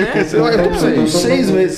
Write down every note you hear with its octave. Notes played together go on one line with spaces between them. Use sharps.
D#3
D#3
F3
D#3
D#3
F3
F3
D#3